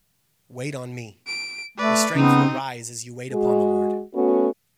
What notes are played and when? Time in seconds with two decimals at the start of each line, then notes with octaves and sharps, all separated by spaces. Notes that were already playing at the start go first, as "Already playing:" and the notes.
1.27 D7
1.78 A3 B4 D5
2.15 C#3 B3 C4 D#4
3.32 G#3 F#4 G#4
4.15 A3 B3 C#4 F#4